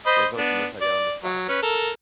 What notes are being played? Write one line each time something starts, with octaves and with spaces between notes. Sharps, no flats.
C5 D#5 B5
B3 D4
D5
F#3
C#4 B4
A4 A#4